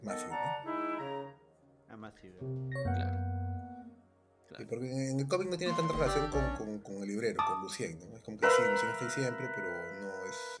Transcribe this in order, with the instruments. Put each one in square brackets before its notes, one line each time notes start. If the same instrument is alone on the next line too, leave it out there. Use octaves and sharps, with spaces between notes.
[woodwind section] D#3 B3 A4 D#5
D5 F#5 A5 A#5
G#3 D#4 E4
C#3 A#5
[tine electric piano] C3
[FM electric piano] C#5 A#6
[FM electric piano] F#2 [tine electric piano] A#3 B3 F#5
[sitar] A2 [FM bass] A#3 [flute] C6
[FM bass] F#1 [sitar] G#2 D#5
[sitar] D4 [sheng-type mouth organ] G4 D5 [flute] E6
[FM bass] A#1 [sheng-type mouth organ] C#4 C#5 [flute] D5
[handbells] A5 D6 D#6
[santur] A#4 B4 E5 F5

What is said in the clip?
Matthew, ¿no? Ah, Matthew. Claro. claro. porque en el cómic no tiene tanta relación con, el librero, con Lucien, ¿no? Es como que sí, Lucien está ahí siempre, pero no es,